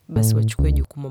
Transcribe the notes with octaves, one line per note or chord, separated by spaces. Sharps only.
A2
C#2